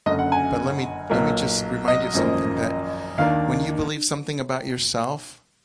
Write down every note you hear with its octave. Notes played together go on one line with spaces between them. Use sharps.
F#1 F#2 D3 D#5
F#5
G#5
B1 A#2 F#3 A#3
D#5
G#1 F#2 F3 A#3
D#2 D#3 A#3 D4 F5